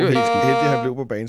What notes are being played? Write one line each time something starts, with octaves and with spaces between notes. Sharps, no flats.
A#3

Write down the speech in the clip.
Det var helt skidt. Heldig, at han blev på banen.